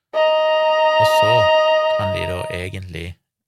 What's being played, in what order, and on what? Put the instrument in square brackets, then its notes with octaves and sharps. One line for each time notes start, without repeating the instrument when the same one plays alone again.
[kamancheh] D#5 A#5